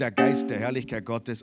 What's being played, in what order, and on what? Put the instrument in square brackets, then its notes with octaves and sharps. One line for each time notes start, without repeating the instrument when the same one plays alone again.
[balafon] A#3 C#4 G4 C#5 F#5